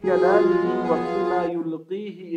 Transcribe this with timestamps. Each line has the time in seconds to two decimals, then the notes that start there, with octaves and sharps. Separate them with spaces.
0.03 F#3 G#4
0.24 F4
0.33 F3
0.43 G#3
0.63 B3
0.83 G#4
1.03 F4
1.23 G#4